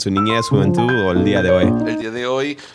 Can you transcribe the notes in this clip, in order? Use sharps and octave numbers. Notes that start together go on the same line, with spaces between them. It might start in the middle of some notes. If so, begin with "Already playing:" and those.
E6
C6
C#3
F3
G#5
G6
B1
G6
C#5
A#1
D#4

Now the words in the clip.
su niñez, juventud o el día de hoy. El día de hoy,